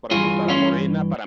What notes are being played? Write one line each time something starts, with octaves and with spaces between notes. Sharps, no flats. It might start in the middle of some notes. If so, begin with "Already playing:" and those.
G2 E3 F4 G#4
C#4 F4